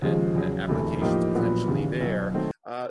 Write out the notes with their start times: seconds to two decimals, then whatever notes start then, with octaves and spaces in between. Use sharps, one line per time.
0.02 D#2 C#3 F3 G#3
0.35 E2 C#3 F#3
0.68 E1 D2 C3 E3 A3
1.01 A2 F3 A#3 D#4 G4
1.35 A#1 A#2 F#3 B3
1.68 D#2 C#3 E3
2.01 B1 B2 F#3
2.34 D#3 F#3 A3 C4